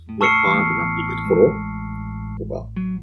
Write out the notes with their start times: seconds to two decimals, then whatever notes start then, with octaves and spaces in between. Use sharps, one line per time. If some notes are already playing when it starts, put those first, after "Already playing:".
0.21 A5 C#6 E6 F6 C7 C#7